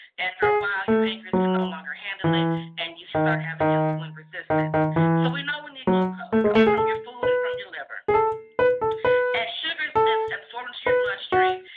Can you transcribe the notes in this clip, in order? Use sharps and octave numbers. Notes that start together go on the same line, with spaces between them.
G#4
A3
F#3
E3
D#3
D#3
D#3
D#3
E3
F#3
A3
G#3
A3
G#4
A4
B4
G#4
A4
B4
A4
B4
A4
B4
F#4